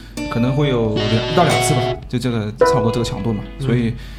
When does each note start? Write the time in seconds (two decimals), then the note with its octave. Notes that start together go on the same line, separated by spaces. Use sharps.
0.17 D4
0.97 F#4 D#5
1.49 G#4 E5 F#5
2.61 B4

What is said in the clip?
可能会有两一到两次吧，就这个差不多这个强度嘛。所以